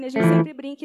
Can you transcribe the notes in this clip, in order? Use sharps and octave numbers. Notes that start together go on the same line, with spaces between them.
E3 F3 A3